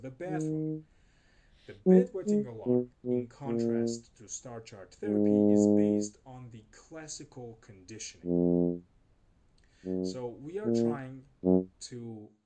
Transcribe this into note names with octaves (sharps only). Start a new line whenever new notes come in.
D#3
F#3
G#3
B2
B2
A#2
G#2
F2
F#2
A#2
F#2